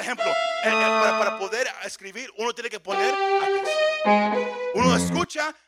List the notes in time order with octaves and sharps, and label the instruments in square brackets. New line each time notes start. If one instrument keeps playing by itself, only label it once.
[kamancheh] E5 F5
A3 D#6
[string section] G4
D#5
G#3
B4
F2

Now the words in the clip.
ejemplo, para, para poder escribir, uno tiene que poner atención. Uno escucha,